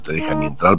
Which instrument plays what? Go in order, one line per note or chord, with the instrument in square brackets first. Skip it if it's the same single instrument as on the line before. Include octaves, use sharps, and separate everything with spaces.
[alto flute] D#4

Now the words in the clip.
te dejan ni entrar